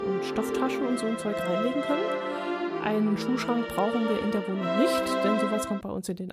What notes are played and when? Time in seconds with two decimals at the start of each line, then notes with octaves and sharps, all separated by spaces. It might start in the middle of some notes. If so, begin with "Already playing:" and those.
Already playing: D3 A3 C4 F4 G4
0.34 G4 A#4
0.81 E3 G3 A#3 F4 C5 E5
1.28 C5 E5
1.76 G3 D4 F4 C5 E5
2.23 F4
2.70 E3 A3 E4 G4
3.17 A#4 D5
3.64 F3 A#3 D4
4.59 G3 C4 E4 C5 E5
5.06 C5 E5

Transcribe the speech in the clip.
und Stofftaschen und so ein Zeug reinlegen können. Einen Schuhschrank brauchen wir in der Wohnung nicht, denn sowas kommt bei uns in den